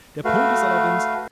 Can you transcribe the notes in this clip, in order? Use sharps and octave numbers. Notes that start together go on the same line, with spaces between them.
A3 F#4 B4 F5